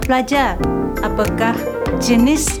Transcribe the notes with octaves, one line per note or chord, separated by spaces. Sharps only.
C3 F3 A#3 D4 G4
A4
A4
C5
A2 F3 A#3 D4 A#4
D5
C5
A#4
C5
C3 F3 A#3 D4 C5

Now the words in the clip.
pelajar apakah jenis